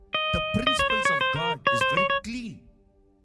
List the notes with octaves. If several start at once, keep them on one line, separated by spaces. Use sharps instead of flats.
D#5
D#5
C#5
C5
C#5
C5
A#4
C#5
C5
C#5
C#5